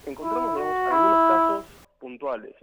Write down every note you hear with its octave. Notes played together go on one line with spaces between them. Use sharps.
E4
F#4
E4